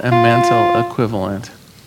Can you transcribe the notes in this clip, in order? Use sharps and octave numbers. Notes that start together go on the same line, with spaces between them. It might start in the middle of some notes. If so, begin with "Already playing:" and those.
F4